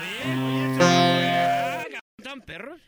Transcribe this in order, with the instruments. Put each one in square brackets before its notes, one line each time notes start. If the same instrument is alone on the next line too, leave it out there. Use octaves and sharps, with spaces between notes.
[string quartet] C3
[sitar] F3